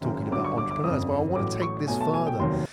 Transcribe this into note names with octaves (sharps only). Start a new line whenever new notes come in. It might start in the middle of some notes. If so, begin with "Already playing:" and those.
Already playing: F#1 F#2 D#3
G1 G2 D3 F#3 D6
C#6
D6
D6
G1 F2 C#3 D#6
A1 A2 F#3 A3 D6
C#6
B1 B2 F#3 A3 G#5
A5
G#5
G5
F1 D#2 D#3 F#3 C6